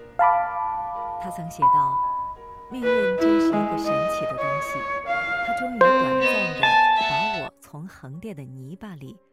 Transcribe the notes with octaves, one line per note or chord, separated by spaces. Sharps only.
F5 A5 B5 D6
B5
B4
E4
G#3
D#5
C#5
F5
C4 C5
B3 D#5
G#5 A5
E5 F#5